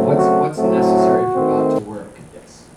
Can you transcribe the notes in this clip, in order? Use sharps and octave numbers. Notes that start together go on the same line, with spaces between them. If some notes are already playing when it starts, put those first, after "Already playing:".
Already playing: C#3 F#3 A3 C4
F#4
A2 F#3 A3 C4 F#4
D#3 A3 C4